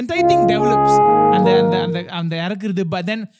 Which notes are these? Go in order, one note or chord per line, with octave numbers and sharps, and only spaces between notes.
C#2 C#3 G#3 F4
G#4
G#2 D#3 A#3
A#4